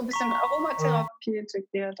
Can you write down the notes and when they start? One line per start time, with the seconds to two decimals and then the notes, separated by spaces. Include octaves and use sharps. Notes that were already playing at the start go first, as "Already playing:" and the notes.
0.11 A#5 C#6 B6
0.31 C#6
0.79 D#3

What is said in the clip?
ein bisschen Aromatherapie integriert.